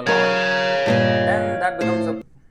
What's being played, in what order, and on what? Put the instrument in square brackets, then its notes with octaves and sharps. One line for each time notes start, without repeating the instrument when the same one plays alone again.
[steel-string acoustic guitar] F#3 A#4 [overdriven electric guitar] C#5 F5
[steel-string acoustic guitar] G2 A#2 D#5
A2 C5